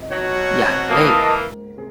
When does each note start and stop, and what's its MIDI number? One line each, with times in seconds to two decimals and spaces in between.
0.11 1.11 47
0.11 1.11 54
0.11 1.11 66
0.11 1.06 73
0.89 1.45 52
0.89 1.45 58
0.89 1.33 75
0.89 1.33 81
0.89 1.33 87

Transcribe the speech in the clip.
眼泪